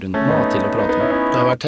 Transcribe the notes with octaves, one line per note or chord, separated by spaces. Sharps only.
A3 C#4
B3 D#4
B3 D#4
B3 D#4
C#4 E4
C#4 E4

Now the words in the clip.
rundt meg da, til å prate med. Du har vært